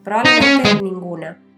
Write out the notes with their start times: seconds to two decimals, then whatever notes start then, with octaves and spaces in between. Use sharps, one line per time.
0.25 D#4
0.41 C#4
0.65 G#3